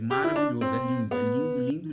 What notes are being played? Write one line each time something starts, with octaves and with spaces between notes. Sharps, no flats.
G4
E4
D4
C4
B3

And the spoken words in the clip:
maravilhoso, é lindo, é lindo, lindo,